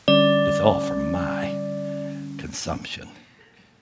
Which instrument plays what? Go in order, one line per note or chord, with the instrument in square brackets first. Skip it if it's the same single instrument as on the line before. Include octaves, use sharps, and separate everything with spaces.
[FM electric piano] D3 G3 C#4 [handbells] D5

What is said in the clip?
It's all for my consumption.